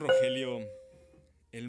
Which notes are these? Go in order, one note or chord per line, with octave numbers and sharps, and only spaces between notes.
C5